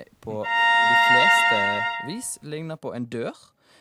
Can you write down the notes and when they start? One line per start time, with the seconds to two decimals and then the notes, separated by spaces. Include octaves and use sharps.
0.48 F5 A#5